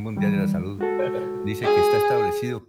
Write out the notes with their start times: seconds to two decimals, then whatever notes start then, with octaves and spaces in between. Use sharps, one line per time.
0.17 D#3 E3 G3
0.79 G#3 F#4 A4
1.64 G#4